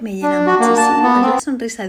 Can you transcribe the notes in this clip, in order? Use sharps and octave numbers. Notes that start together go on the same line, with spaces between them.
D4
F#4
A#3
A5
B3
C4